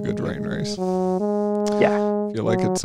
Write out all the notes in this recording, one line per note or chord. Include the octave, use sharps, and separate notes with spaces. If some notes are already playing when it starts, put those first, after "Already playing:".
Already playing: G#3
G#3
F#3
G#3
F#3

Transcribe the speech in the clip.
good rain race. Yeah. Feel like it's